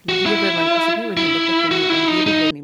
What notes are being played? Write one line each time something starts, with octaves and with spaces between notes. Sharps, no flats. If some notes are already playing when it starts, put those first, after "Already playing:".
F#4
E4
E4
F#4
E4
D#4
D#4